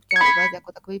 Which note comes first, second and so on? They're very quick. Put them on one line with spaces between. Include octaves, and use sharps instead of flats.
C#7 G#6 B5 B6